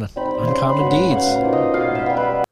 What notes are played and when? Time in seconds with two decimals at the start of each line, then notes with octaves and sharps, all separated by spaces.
0.16 G3 C4 D#4 B5
0.47 C#3 C6
0.69 B5
0.79 F#3 B3
0.90 F#5
1.10 C#3 F5
1.42 F3 A#3 D#4
1.53 D#5
1.74 B2 F5
1.95 E5
2.06 G3 B3
2.17 B4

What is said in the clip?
Yeah, Uncommon Kelly Moore's Deeds. the only one. Yeah.